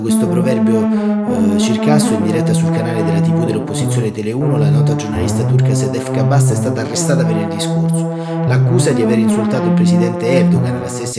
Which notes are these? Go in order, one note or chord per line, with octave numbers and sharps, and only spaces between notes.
A3
F3
A3
G#3
B3
A3
G#3
A3
A3
G#3
B3
A3
F3
E3
C3
D3
B2
C3
D3
F2
G#2
A2
B2
C3
A2
C3
C3
D3
F3
E3
B2
C3
B2
D3
B3
A3
A3
G#3
A3
G#3
F3
B2
B2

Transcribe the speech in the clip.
questo proverbio eh, circasso in diretta sul canale della TV dell'opposizione Tele 1, la nota giornalista turca Sedef Kabas è stata arrestata venerdì scorso. L'accusa di aver insultato il presidente Erdogan, la stessa